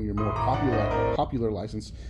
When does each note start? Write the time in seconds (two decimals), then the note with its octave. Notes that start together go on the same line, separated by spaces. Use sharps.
0.17 A2 C6 D#6
0.36 A2 A#5 D6
0.54 D4 D5 F#5
0.71 A2 C5 D#5
0.90 C4 A#4 D5